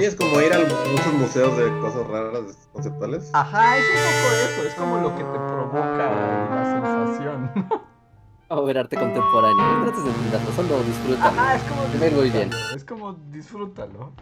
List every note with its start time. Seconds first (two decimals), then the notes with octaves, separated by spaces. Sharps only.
0.21 C5
0.34 D#5
0.53 D#4
0.70 B4
0.85 C5
0.97 E3
1.44 D#3 G#4 D5 A5 D6
2.78 D3
3.61 A4 B5
3.94 B2 D4
4.78 F3
5.14 C#3
5.72 D3
6.08 G#2
6.49 C4
6.82 A#3
8.95 G3 E5
9.17 C#6
9.59 D3 G#3 A#3 B3 A#4
10.05 C#2 A#2
12.52 A5 F6 F#6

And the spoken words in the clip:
Sí, es como ir a esos museos de cosas raras conceptuales. Ajá, es un poco eso, es como lo que te provoca y la sensación. O ver arte contemporáneo, no trates de entenderlo, solo disfrútalo. Ajá, es como ir muy bien. disfrútalo, es como disfrútalo.